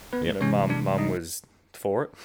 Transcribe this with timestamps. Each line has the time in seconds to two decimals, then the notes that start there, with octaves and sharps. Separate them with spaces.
0.13 B3 B4
0.41 C3 E3 G#3 C#4 C#5
0.69 D4 D5
0.98 D#4 D#5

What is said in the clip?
Yep. You know, Mum, Mum was for it.